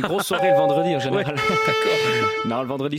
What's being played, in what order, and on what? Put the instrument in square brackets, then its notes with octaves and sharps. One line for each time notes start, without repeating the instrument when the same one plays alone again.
[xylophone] C#5 G5
[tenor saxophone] A4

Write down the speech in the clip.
grosse soirée le vendredi en général. D'accord. Non, le vendredi